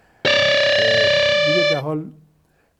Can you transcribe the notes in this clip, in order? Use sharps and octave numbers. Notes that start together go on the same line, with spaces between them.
C#5 D5